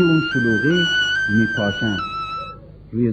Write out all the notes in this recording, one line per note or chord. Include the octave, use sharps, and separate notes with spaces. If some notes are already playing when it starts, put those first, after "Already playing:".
Already playing: F6
G6
F#6
G6
F#6
E6